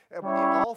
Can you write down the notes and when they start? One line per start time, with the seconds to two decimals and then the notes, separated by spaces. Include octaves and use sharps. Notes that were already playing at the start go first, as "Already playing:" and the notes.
0.23 G3 C#4 E4 C#5